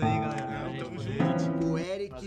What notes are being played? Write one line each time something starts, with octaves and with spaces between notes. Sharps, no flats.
A2
E3 F3 C4 C#4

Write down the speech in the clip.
aí, galera. Não, tamo junto. O Eric,